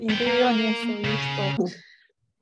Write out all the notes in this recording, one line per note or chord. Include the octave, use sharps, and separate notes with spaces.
B3 G5
A#3
C#3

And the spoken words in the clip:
いるよね、そういう人。